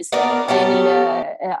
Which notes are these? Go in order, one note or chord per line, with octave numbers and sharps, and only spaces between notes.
B3 D4 A#4 D5
B3 C#4 G4 A4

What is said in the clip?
يعني آه،